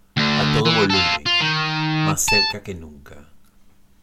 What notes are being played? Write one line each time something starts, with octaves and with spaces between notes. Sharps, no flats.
D2 D3
E3
F4 A4
F4
D#3
A5